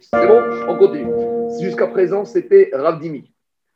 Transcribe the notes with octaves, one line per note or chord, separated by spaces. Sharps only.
A#3 F4 D5 F5
A#3 F4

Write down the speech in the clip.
C'est bon? On continue. Jusqu'à présent, c'était Ravdimi